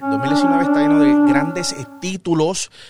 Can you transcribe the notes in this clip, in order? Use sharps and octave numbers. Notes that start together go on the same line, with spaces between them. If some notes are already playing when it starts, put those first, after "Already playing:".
C#4
C#4
D4
C#4
D4
C#4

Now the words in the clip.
El 2019 está lleno de grandes eh, títulos